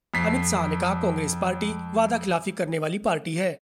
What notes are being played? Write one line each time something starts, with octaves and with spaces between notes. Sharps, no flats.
F2 B6 C7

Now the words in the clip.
अमित शाह ने कहा, कांग्रेस पार्टी वादा खिलाफी करने वाली पार्टी है।